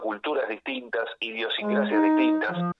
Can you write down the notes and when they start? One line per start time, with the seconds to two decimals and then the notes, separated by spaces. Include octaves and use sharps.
1.61 G#3
1.91 D#4
2.49 F3